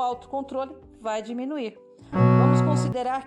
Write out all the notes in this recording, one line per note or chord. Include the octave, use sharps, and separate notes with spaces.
B2 F#3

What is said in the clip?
autocontrole vai diminuir. Vamos considerar